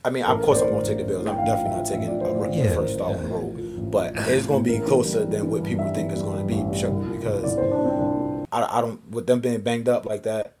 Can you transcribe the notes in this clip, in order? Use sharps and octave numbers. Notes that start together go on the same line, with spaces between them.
A4
A1 A#4
A1
D5
C5
A2
A1
A1
A2
G5
A1 F5
F3
E5
F3
A1 E5
F3 D5
C5
A2 D5
A2 D5
C5
A1 A#4
C5
A1
A1
A2
F3
F3
A1
F3
A1
A1
A2
A1 A#4
E3
G3
E3
E3
G2
G3 E5
E3
G3
G2
A1
G3
C2
A#2
C2
C2 D5
C2 C5
D4
A#2 C4
C2 D4
A#2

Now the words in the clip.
I mean, of course I'm gonna take the Bills. I'm definitely not taking a rookie Yeah, first start on the road. But it's gonna be closer than what people think it's gonna be, because I, I don't with them being banged up like that.